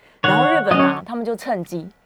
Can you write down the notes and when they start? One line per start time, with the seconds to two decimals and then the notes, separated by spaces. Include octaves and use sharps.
0.24 D#3 C#5 F#5
0.71 F#3 D#5
0.74 C#4
0.79 C#5